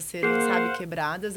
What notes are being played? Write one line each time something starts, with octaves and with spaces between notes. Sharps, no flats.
A#3 G#4 C5 F5 F#5 C7